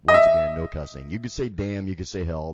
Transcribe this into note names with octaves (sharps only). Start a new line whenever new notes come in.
D#5
E5